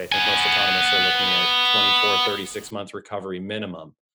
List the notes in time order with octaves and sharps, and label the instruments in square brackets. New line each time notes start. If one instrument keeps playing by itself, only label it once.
[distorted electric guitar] B3 G#5